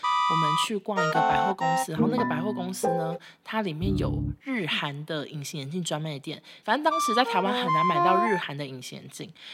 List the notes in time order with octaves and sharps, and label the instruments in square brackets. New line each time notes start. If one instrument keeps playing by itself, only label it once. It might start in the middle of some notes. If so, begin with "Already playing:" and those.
[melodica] B5 D6 D#6
A#4 D#5 A#5
A3 C4 F#5
C4 A#5
[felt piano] D#3 A#3
B2 B5 A6
G#4 B4 C5 G5
[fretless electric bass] G#1 C#2 D4
[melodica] D6
A#4
B3
C6
F4
A5